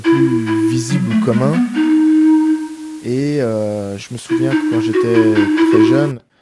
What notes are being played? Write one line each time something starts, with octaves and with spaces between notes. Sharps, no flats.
E4
E4
F#3
A3
G#3
B3
D#4
E4
D#4
E4
F#4
E4
D#4
E4
F#4
E4